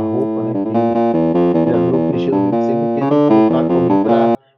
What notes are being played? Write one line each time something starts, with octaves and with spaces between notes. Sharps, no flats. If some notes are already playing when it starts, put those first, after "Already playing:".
Already playing: A2
G2
A2
A#2
A#2
E2
F2
E2
E2
F2
E2
F2
G2
A#2
C#3
D3
A2
E2
F2
G2
A2
A#2